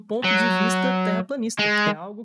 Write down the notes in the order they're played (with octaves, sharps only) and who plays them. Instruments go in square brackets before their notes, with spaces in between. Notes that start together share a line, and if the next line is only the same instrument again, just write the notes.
[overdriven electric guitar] F#3
G#3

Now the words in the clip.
ponto de vista terraplanista. É algo